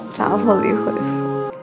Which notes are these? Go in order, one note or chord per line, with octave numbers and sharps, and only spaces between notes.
G2 G#4
A4
A2
G#4
C#3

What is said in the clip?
打破零回复，